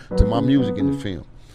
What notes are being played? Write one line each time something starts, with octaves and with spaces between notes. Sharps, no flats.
F#3 B3 B4
C#3
F#3 B3
C#3